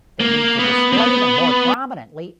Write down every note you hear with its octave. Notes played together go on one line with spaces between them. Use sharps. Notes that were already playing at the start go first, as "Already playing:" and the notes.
A#3
B3
C4
B3